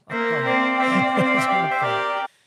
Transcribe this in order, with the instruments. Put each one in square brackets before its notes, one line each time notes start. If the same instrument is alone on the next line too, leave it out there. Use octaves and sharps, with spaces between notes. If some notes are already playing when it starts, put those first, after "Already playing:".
[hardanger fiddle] A#3 [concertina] C5 E5
[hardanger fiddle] C4 [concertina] D5 F5
[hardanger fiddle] C4 [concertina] E5 G5
[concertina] D5 F5
D5 F5
[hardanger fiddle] C4 [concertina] D5 F5
[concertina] D5 F5
E5 G5
[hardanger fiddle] G4 [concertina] D5 F5
[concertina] C5 E5
[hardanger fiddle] G4 [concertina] A#4 D5